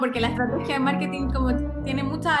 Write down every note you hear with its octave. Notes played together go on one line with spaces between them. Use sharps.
F1
C#3 A#3
F#3
C2
D4
A1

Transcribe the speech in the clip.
porque la estrategia de marketing, como tiene muchas